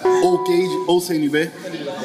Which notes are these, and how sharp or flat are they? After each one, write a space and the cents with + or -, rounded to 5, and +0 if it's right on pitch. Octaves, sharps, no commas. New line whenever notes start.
F#4 +0 B5 +0